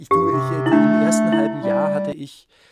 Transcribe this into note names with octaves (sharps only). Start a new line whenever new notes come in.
G2 G4
G2
C3
E4
A3 D4
E4
G3